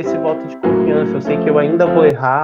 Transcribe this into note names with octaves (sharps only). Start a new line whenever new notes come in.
G3 C4 E4
A2 F#3 A#3 C#4 F#4
F3 A3 C#4
F3 A3 C4 F4